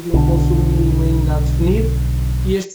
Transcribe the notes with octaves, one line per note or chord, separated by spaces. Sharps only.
B1 D3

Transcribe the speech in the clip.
de um consumo mínimo ainda a definir, e este